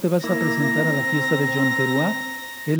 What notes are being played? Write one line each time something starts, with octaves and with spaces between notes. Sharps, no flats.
A#3 E4 A#5 A#6
C4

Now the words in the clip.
te vas a presentar a la fiesta de John Teruá, que es